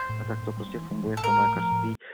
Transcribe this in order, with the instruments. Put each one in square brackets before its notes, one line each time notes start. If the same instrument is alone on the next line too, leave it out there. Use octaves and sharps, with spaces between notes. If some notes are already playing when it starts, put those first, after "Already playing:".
Already playing: [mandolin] C5
[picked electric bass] A2
A2
A2
G3
E3
E3
A2
[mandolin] A4
[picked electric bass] A2 [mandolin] A#4
[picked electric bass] A3
F3
A2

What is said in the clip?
no tak to prostě funguje v tom lékařství,